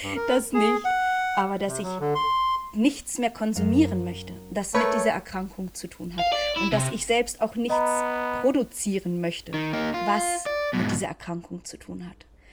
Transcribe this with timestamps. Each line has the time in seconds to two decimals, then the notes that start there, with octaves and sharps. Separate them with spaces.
0.01 G2
0.16 A#4
0.54 G#4
0.85 F#5
1.68 C3
1.83 F#3
2.00 D3
2.15 C6
3.55 F#2 F5
4.74 A3 A#4 B4 C#5 B5
6.19 F5
6.32 D5
6.56 E4
6.72 C3
7.70 B3 D#5 A#5 B5
9.54 D#3
9.73 A#3 D#4
9.94 F4
10.46 D5
10.73 G#2 B2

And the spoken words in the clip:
Das nicht. Aber dass ich nichts mehr konsumieren möchte, das mit dieser Erkrankung zu tun hat. Und dass ich selbst auch nichts produzieren möchte, was mit dieser Erkrankung zu tun hat.